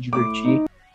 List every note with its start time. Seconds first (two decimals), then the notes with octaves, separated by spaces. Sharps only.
0.13 A2 D6
0.45 D#4